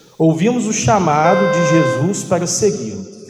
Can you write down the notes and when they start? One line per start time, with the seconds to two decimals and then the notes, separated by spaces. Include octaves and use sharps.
1.24 C5